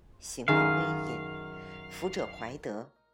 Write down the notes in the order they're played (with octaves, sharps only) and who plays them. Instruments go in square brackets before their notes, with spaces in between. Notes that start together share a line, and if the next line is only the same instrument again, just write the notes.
[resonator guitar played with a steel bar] F#2 D#3 G#4 [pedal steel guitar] F5